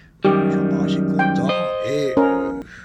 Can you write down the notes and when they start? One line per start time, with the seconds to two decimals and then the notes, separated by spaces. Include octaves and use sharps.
0.25 F#2 D#3 G3 G4
1.19 G5
1.49 C5 D#5
2.17 C#4 A#4